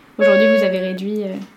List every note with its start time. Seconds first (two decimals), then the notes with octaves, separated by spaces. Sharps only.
0.21 C#5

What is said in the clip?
Aujourd'hui vous avez réduit